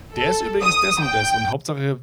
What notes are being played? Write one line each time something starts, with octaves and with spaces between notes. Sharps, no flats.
A4
D#6
G5